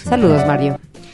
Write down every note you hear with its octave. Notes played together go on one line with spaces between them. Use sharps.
D4
F#3
E5
D4 D5 F#5
F#3